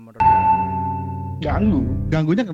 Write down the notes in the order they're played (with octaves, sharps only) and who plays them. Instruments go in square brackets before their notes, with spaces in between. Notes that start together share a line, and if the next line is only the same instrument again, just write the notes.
[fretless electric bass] F#2 C3 [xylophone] A5
[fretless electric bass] D#1 G2 C3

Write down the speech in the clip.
menurut kalian? Ganggu. Ganggunya